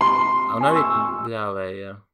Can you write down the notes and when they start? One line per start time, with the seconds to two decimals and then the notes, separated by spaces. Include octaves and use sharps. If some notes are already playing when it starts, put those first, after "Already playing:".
0.01 C6
0.61 G#5
0.70 C#6
0.76 E6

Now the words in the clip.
Un arī bļāvēji, jā.